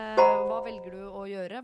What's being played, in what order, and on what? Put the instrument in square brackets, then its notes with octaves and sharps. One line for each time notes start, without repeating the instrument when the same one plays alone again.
[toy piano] G4 C5 D#5 F#5 A#5 B5